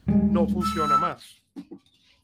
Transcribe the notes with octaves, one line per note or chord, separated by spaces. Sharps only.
D#1 G3 G#3
E6